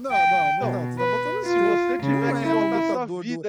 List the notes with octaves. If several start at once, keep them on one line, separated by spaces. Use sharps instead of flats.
G5
B2
B4
F4
C#3
E4